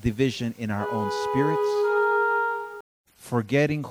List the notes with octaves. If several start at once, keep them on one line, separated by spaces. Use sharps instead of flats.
G#4 B4
A#4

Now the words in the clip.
division in our own spirits, forgetting